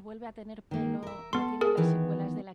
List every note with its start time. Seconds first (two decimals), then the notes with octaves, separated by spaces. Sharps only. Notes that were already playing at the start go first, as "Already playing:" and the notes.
0.71 D#3 A#3
1.03 A#4 E5
1.33 B3 A4 C6
1.61 G#4 A#4
1.77 D#3 E3 B3